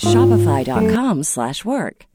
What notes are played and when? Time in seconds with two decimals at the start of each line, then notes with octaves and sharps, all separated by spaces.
0.03 G#2 F4
0.75 F#2 A3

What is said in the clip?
shopify.com/work.